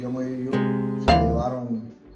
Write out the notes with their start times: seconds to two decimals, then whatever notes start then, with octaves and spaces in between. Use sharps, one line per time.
0.53 C3 G#3
1.08 D2 E3 C5 D5 F5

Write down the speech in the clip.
yo me yo, se la llevaron